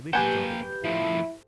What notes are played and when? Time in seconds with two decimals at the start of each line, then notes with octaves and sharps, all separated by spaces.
0.13 A#3 G4 B4 F#5 G#5 A5 G6
0.84 A2 F3 E4